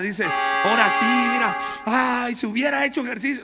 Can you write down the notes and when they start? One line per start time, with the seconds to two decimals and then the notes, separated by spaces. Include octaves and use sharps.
0.24 C#4 G4 G#4